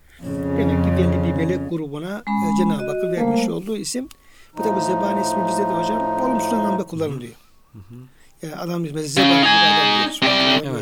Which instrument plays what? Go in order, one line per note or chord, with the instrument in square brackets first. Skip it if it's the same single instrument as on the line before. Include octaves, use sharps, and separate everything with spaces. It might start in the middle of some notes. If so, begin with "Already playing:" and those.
[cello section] F2 C#3
[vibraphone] G#3 C#4 B5
F#4 D#5
[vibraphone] G3 A3 C5 [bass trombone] A#3
[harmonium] A2 F3 D#4
[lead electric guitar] C#3
D#4 G#5
C3 D5